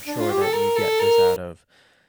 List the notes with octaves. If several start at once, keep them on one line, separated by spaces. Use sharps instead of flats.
D4
F4
G4
A4
A#4
A4
A#4